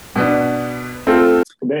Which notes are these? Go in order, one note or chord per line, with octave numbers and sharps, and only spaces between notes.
B2 B3 D4
A3 C4 F4 A4